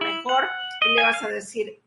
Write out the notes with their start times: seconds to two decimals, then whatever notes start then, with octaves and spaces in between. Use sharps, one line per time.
0.01 E4
0.29 F#5
0.82 D#5
0.98 G#5
1.14 F5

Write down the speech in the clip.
mejor y le vas a decir